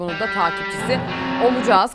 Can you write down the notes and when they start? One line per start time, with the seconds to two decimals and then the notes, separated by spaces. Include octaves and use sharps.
0.08 G3
0.78 B1 F2
1.07 F#3 C4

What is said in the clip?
bunu da takipçisi olacağız.